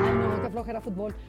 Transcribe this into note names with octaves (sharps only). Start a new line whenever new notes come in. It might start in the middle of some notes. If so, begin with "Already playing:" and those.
Already playing: F#2 A#2 G4